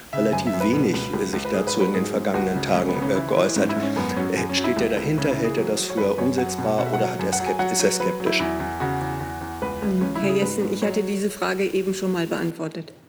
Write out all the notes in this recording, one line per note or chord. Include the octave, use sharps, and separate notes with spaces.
C#3 E5
F#2 G#5
E5
F#2
B4
B2
C#2
C#2
C#2
B4
G#2 G#4
B4
F#3
B4
G#2 G#4
G#2
C#2 F#4
C#3
C#2 C#4
B3
C#3
C#4
E3 E4
E3
G#2 C#4
E4
G#2
C#4
F#2 B3
F#3 C#4
F#2
C#4
F#3
E4
C#2
C#2
C#3 C#4
E4
E3
G#4
F#3
F#3
C#5
F#2 B4
F#2 C#5
F#3 F#5
B2
B2 F#5
E5
F#3 F#5
F#2
F#5
F#3
G#5
F#3 F#5
F#3
F#3 B4
F#3
E4
E2 E4
E2
C#3 F#4
E2
E2
E2
C#2 B4
C#2
C#2 C#4
E4
C#3
G#4
G#2 B4
G#2
F#3 C#5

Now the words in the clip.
relativ wenig äh, sich dazu in den vergangenen Tagen äh, geäußert. Äh, steht er dahinter? Hält er das für umsetzbar oder hat er ist er skeptisch? Ähm, Herr Jessen, ich hatte diese Frage eben schon mal beantwortet.